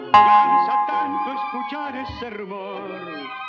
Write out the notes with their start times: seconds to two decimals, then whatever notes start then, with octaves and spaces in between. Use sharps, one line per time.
0.14 G#5 C6